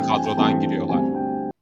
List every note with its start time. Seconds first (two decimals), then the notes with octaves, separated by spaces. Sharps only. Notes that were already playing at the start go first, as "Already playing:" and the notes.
Already playing: G2 E3 A3 C4 G5
0.11 G#5
0.24 G5
0.37 G2 E3 A3 C4 A5
0.89 D2 D3 G3 C4 G#5
1.14 G5